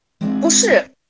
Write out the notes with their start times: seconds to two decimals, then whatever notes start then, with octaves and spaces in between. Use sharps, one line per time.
0.21 G#3 C4 D4 E4 F4 G#4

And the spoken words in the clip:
不是